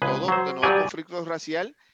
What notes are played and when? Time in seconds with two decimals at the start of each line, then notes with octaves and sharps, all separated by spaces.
0.02 C#2 G#4 B4
0.28 F#3 C5
0.63 F#3 G3 G4 G#4 D5 G#5